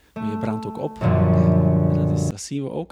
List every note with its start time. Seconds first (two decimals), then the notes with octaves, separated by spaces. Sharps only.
0.16 A3
1.01 A#1 F#2 A#2 D3 F3 G3